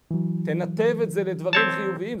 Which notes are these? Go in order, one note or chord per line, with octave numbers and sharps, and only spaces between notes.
E3 F#3
C4 C#5 A5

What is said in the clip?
תנתב את זה לדברים חיוביים.